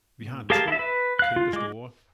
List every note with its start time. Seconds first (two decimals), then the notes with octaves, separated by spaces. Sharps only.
0.50 G4 G#4 A#4 F5 A5
0.68 E4 E5
0.79 B4
1.19 F5 F#6
1.36 F4
1.53 G#3 D6